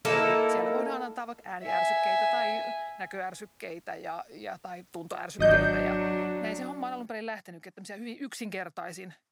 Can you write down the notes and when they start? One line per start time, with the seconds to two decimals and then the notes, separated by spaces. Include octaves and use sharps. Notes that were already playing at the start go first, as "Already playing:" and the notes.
0.05 A#3 D#4 E4 A4
1.63 E5 G#5
5.39 G#1 F#3 D4 D#5 G6